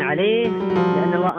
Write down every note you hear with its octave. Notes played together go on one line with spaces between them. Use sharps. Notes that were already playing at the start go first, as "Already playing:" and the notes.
Already playing: F#3
F#3
G3
F#3
F3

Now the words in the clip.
عليه لأن الله